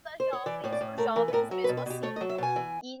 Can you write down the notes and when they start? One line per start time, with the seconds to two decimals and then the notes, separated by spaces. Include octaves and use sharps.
0.20 C5
0.33 C#5
0.46 E3 D5
0.64 A2 C#5
0.72 D5
0.81 A2
0.98 A3 A#4
1.16 E3 A#4
1.28 B4
1.33 A2 A#4
1.51 F#3
1.64 B4
1.69 B2
1.77 B4
1.86 B2 G4
2.03 A3 C#5
2.16 D#5
2.21 F#3
2.29 E5
2.38 B2 G#5
2.56 E3